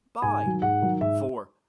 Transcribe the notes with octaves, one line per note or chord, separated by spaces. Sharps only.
G#2 G#5
D#3 F#3
G#2 F#5
D#3 F#3
G#2 E5